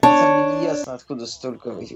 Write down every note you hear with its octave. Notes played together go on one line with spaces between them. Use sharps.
D4 C#5 A5